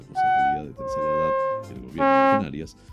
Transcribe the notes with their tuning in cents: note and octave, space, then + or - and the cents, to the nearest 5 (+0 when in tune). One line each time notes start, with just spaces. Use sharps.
F#5 +20
C5 +30
C#4 -40